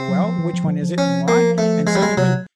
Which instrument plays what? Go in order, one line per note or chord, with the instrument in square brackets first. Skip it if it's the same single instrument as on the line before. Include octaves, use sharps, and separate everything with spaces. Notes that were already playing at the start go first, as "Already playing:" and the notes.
Already playing: [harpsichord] C4
[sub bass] F#3
F3
E3
F3
E3
F3
F3
[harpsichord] C#4
A#3
A3
G#3
G3
G#3
[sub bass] C3 [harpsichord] F#3